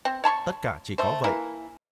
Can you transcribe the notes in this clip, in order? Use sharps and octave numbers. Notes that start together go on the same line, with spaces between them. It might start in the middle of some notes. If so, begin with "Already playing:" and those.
C4
C#5 A5 B5 C#6
A3 C5
E3 A#3 E4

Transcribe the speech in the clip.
Tất cả chỉ có vậy.